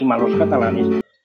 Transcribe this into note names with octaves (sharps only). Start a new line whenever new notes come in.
A3 G4
G2
A3
F#2
A3 F#4